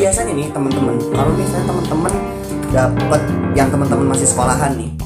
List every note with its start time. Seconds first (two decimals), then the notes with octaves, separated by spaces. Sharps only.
0.19 D#2 F4
0.50 G4
0.66 D3
0.81 A#3
1.12 F1 G#3
1.58 F1
2.04 G2 G3
2.51 D3
2.97 G#1 G#3
3.44 G#1
3.90 A#2 A#3
4.21 C4
4.36 C2